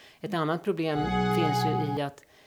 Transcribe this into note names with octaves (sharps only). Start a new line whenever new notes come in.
B1 G#4 F#5